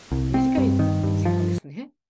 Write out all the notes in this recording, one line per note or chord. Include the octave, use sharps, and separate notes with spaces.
C2
C4
G2
D#3
G2
F3